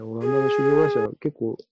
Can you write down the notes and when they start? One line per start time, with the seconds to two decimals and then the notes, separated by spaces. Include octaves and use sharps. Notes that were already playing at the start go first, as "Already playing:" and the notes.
0.22 G#4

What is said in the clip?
オランダの種苗会社、結構、